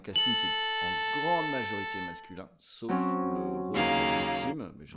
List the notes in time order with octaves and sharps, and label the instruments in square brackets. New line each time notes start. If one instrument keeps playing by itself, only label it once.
[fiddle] A4 [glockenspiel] F#7
[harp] F#3 C4 C#4
[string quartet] D#2 C#3 A#3 [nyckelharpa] F5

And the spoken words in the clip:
casting qui est en grande majorité masculin, sauf le rôle de la victime, mais je